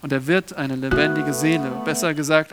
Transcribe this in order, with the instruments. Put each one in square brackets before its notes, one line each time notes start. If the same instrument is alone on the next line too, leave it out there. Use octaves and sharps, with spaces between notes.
[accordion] A3 B3 [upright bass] E4 [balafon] F#4 [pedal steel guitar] F#6